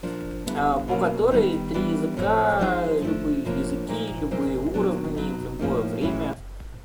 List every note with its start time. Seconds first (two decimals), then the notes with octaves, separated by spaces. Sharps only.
0.03 A#2 F3 A#3 D4
0.46 D3 G3 B3 E4
0.88 B2 F#3 A#3 C#4
1.31 D#3 G3 B3 D#4
1.74 E3 G3 B3 D4
2.17 A2 F3 A3 C4
2.60 F3 G#3 C4 D#4
3.02 F3 A3 D4
3.45 A2 F3 A#3 D4
3.88 A#2 F3 A#3 D#4
4.31 A#2 F3 G#3 C4 D#4
4.74 A#2 F#3 B3 D4
5.16 F#3 B3 D#4
5.59 A2 F3 A#3 D#4
6.02 A2 E3 G#3 C#4 E4